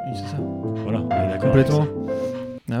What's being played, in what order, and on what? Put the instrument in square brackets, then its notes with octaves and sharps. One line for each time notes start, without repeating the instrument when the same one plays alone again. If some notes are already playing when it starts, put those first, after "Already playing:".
Already playing: [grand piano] F5
G2
E3 G3 C4
A2
E3 B3
F5
G2 E5
E3 A3 C4 C5
G2 A4
E3 A3 C4
C5
B2 C5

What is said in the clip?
Oui, c'est ça. Voilà, on est d'accord. avec Complètement. Ah